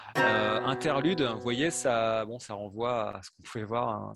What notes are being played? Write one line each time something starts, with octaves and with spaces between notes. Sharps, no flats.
B2 B3 C4 F#4 C5 A#5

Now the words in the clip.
Euh, interlude, vous voyez, ça, bon, ça renvoie à ce qu'on pouvait voir à un